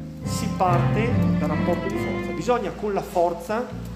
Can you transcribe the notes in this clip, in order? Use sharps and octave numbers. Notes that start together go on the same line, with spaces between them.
G2 D3 F3 C4
D2 C3 G3 B3 C4
G2 F3 A3 D4
G2 D3 F3 A3 E4
A2 G3 B3 F4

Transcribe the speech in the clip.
si parte dal rapporto di forza. Bisogna con la forza